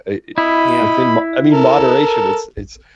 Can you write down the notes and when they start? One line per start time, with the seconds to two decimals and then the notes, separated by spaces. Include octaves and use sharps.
0.38 E4 D#5 B5
1.52 A4 A#4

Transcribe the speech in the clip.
It- yeah. Within, I mean, moderation. It's it's